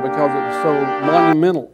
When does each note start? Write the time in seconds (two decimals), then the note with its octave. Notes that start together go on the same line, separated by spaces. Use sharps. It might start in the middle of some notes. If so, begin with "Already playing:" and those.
Already playing: A#3 D4 G4
0.44 D5
1.00 A#3 E4 G4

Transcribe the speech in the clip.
because it was so monumental.